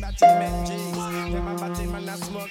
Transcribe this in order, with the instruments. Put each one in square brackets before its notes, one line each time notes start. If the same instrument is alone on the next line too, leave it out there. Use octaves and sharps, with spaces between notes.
[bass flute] F3 [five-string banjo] F5